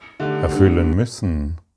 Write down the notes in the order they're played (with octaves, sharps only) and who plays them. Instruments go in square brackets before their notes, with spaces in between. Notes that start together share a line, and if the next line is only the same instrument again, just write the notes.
[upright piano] D3 [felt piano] D#3 A3 D4 G4
[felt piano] D3 G3 A#3